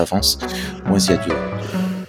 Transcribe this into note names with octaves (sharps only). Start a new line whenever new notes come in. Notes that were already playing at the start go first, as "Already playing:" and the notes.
C#2
B2 F#3
C#2
B2 F#3
G#2 C#5 E5
F#3 B4 D5
G#2
F#3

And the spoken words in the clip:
avance, moins il y a de, de,